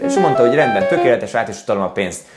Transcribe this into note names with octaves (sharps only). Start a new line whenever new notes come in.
C#4
G4
E5
G5
C#5
F4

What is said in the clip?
És mondta, hogy rendben, tökéletes, át is utalom a pénzt.